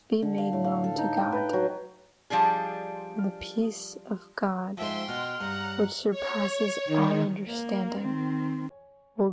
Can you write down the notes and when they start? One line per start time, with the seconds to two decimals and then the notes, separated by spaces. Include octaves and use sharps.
0.22 D3
0.38 F5
0.53 A2
0.64 F5
0.84 A4
0.98 D#4
1.17 G5
1.32 B4
1.53 F#3
2.30 F3 G3 D4 G#4
4.78 G#2 F3 E5 G5 C6
5.09 B2 F#5 F6
5.41 G2 F#5 A#5
6.10 C#5
6.85 D#3
7.48 A#3
8.00 D#3 C4